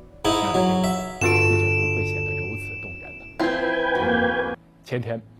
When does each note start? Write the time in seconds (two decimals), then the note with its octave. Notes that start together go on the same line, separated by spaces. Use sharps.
0.25 G#2 D#4 E4
0.54 F#3
0.84 E5
1.21 G2 D3 F4 F#4 A4 D7 E7
3.39 F3 C4 E4 B4 G5 G#5 C6
3.95 F2 A#3 F#4